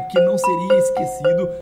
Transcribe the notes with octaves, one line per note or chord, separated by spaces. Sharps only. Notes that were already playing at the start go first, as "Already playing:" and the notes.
Already playing: F#5
C5
B5
C5
F#5
C5